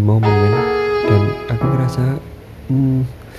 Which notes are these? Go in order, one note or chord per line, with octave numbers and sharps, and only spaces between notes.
G#4 F#5 A#5
A#3 A4 F#5
B2 E4
E3 C4 C#4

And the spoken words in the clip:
momen men. Dan aku ngerasa hmm,